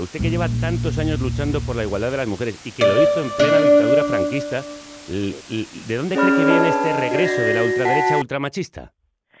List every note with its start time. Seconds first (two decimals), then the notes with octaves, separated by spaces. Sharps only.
0.19 A#1 D#2
2.81 D5
3.39 D4
6.15 C#4 G#4 C#5 D5 B5 F6
6.47 D4 B4 D#5 A5
7.11 F#4 D5
7.25 F#4 A#6
7.85 F#4 F#5 A5 B6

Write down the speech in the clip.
Usted que lleva tantos años luchando por la igualdad de las mujeres y que lo hizo en plena dictadura franquista, ¿de dónde cree que viene este regreso de la ultraderecha ultramachista?